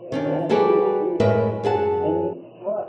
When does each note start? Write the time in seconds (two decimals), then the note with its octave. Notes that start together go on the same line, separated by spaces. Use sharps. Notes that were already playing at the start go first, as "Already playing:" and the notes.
0.12 D#3 C#4 D4
0.49 G3 F#4 G#4 A4 B4 D5
1.20 F#2 A2 G#3 A#4 B4 E5
1.64 F#2 G#4 F#5 A5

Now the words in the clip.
على فهمنا نحن إن